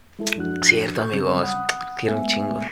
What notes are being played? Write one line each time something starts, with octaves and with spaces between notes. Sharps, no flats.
G#3 E4 A4
F#2 F3 D4 F#4 F#6
C#6 G6
C#3 F#3 G3 C4 C#4
F#5 B5 D#6 F#6
G#3 A3 B3 E5 G#5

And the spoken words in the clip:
cierto, amigos. Quiero un chingo.